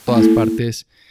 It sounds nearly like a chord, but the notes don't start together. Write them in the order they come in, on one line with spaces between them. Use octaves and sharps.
A3 A#3 E4 A4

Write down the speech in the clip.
todas partes